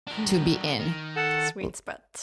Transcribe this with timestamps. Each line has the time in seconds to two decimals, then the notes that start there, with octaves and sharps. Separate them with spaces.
0.07 D4 A#4
0.79 D#3
1.16 A4 F#5 A5